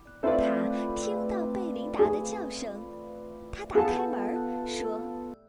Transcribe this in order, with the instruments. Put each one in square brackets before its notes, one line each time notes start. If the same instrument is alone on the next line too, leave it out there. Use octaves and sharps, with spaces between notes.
[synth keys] A3 C4 F4 B4 D5 [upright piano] E4
[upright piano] G#4
[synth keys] B3 F4 A4 [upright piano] G#4